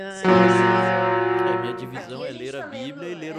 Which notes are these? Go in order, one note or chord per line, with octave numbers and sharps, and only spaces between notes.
A#2 F#3